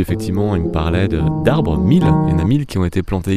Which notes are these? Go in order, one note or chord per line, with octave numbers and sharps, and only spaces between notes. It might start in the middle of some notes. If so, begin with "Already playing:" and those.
A2
G#3
F3
A2
D#3
A3
F#3
D#3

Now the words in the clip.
effectivement, il me parlait d'arbres, 1000, il y en a 1000 qui ont été plantés